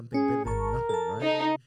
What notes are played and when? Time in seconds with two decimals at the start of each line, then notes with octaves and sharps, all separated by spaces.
0.14 C#4 G#4
0.46 G#1 A#4 A5 C#6
0.89 A4 A5
1.22 D#4